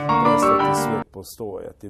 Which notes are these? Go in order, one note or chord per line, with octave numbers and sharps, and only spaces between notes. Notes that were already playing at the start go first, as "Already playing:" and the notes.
Already playing: D3
A#3 A#5 C#6
D4 B5 D6
G3 C#6 E6
D3 G5 B5
A#3